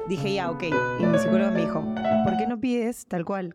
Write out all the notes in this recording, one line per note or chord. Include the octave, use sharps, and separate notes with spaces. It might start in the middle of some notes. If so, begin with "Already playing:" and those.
Already playing: A4
C#3
B3
B2 B4
A3 D5
C#5
A3
F#3 D5
A2
F#5
E5
A2 F#5
F#5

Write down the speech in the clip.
dije ya, ok. Y mi psicólogo me dijo, ¿por qué no pides tal cual?